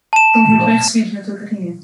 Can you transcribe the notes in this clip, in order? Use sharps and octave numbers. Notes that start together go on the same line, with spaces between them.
A5 E7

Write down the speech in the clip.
Fomos muito bem recebidos na tua carrinha.